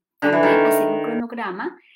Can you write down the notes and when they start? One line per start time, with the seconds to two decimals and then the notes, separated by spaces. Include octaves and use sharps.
0.22 D3
0.33 E3
0.43 D#3